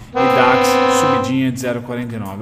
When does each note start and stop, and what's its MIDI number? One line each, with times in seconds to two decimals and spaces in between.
0.15 1.31 59
0.15 1.31 60